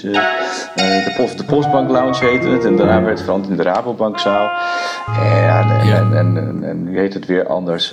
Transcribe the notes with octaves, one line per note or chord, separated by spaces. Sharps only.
F#4 E5 F#5 G#5 A#5
F5 F#5 A#6 C#7 D#7
D3
F#5
E4
D#5
C#6
C7
F3
A#4
F3
F#2
F4
A2 G#4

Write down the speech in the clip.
de, post, de Postbank Lounge heette het. En daarna werd het veranderd in de Rabobankzaal. En, en, ja. en, en, en, nu heet het weer anders.